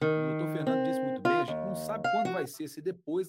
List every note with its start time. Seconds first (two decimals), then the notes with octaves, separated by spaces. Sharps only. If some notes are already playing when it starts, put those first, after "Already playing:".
0.01 D#3
0.67 C4
1.25 F4
1.48 D#2
2.04 F5
2.25 F#4